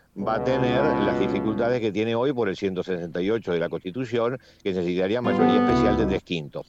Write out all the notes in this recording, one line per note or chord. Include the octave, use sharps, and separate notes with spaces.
C#2 B2
A1 G3 B3 F4
B3 C4 G4 A4
C#2 C3 E4 F#4
G3 D#4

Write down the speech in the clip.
va a tener las dificultades que tiene hoy por el 168 de la Constitución, que necesitaría mayoría especial de tres quintos.